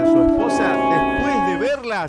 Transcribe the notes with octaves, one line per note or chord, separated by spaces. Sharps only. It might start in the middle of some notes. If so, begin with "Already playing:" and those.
Already playing: D4 E4
C3 D#3 F#3 A3 C#4